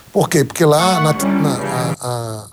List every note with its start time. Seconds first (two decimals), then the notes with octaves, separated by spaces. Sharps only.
0.78 A3 F#5 C#6
1.17 G1 G3 C#4
1.57 G2 C#3 E3